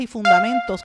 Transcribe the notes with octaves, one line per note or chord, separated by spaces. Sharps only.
F5